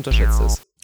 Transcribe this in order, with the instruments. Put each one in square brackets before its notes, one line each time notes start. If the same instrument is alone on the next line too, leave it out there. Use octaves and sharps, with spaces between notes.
[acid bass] A1